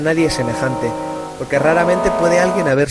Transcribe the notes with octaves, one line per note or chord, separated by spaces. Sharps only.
D#3 F#3 C4
F#3 G#3 A3 B3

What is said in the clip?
nadie semejante, porque raramente puede alguien haber